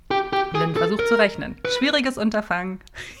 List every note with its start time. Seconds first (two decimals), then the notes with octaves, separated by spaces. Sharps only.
0.11 G4
0.33 G4
0.55 G#4
0.77 A4
0.99 A#4
1.65 B4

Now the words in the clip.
Lynn versucht zu rechnen. Schwieriges Unterfangen.